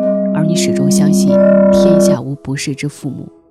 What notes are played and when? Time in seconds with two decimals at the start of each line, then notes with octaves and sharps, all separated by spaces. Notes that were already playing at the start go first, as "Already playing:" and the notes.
Already playing: G3 C4 D#5
0.15 G3
0.46 F4
0.77 G3
1.08 C4
1.28 D5
1.40 G3 D#5
1.71 F4